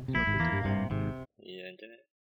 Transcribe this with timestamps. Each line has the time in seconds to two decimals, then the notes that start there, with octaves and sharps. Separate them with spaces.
0.08 C3
0.14 A#1 A#2 E4
0.27 G#1 G#2
0.40 E2 E3 A#3
0.52 G2 G3
0.65 G2 C3 G3
0.90 G#1 G#2 C3